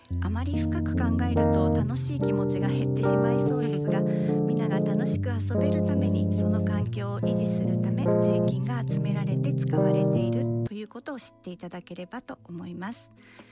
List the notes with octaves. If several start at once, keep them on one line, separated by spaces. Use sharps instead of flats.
F2
D#3 A#3 D#4
F2
D#3 A#3 D#4
C3
G3 D4 G4 A#4
C3
G3 D4 G4 A#4
D3
F3 G#3
D3
F3 G#3
G2
F3 G#3
G2
F3 G#3
A#2
F3 G#3
A#2
F3 G#3
C3
D#3 G3
C3
D#3 G3
A#2